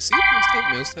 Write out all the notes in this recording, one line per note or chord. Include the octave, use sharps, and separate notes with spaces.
G5 B5 C6 D6